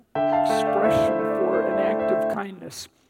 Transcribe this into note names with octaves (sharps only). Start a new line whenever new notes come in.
D3 E5 G5
F5 A5
A3 E5 G5
D5 F5
E4 C5 E5
C5 E5
A3
D5
E4 C5
E5
D5
A3
C5 E5